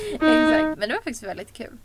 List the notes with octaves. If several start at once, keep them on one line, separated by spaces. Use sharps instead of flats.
D#4